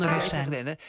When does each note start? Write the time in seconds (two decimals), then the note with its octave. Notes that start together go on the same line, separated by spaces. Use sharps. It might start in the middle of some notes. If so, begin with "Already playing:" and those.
0.04 E3
0.08 D4
0.12 D#3